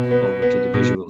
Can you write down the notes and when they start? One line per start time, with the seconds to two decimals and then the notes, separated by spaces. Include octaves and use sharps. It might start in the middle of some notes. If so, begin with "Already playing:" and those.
Already playing: B2
0.11 B3
0.42 B3
0.74 B2